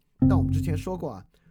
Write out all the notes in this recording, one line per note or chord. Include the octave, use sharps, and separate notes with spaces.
G1 F#2 C#3 C4